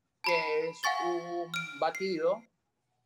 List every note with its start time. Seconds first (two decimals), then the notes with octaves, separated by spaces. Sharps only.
0.24 A5 B5 C7
0.83 F5 F#5 G#5 C#6 A6 G7
1.54 F6 D7
1.95 C7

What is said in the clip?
que es un batido